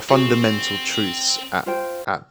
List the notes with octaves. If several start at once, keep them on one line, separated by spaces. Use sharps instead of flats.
C4 F#4 G#4
F4 C5 G5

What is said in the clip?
fundamental truths at at